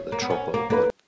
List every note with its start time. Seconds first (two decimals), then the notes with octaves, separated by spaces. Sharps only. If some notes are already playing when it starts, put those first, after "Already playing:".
Already playing: C#5
0.12 A#3
0.22 B3
0.30 C#4
0.54 A#3
0.70 A#3 B4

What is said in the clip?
the trouble, but